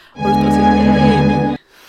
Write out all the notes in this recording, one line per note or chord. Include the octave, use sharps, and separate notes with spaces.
D#2 D3 G#3 B3 G#5
G#5
G#5